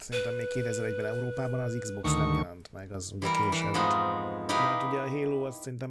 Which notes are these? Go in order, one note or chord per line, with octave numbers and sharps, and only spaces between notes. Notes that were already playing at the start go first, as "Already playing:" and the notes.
B4
D2 D#3 C#6 D#6
E3 G3 E4 A#4
E3
F2 G#2 F3 G#3 B3 D#4
D#4 E4 G4 B4 D#5 F5